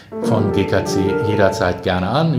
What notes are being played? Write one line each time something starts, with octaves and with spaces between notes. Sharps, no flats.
A3
G2 D3 F3 A#3
G4
A4
A4
G2 D3 F3
G4
A4
A#4
A4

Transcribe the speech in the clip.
von GKC jederzeit gerne an.